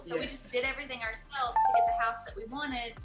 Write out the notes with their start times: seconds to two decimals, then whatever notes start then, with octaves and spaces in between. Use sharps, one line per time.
1.56 A5
1.65 G5
1.74 F5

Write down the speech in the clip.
So we just did everything ourselves to get the house that we wanted.